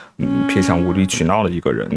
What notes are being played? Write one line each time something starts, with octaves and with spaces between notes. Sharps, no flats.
C#4